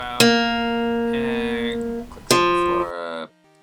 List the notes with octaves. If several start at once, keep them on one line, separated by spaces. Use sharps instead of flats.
A#3
F3